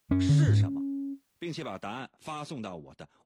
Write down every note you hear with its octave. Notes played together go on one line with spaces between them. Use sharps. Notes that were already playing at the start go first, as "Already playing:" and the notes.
F#2 C#4
D3
G#2